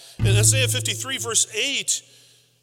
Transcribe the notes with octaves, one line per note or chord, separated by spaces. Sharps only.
A2 F4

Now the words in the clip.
In Isaiah 53, verse 8,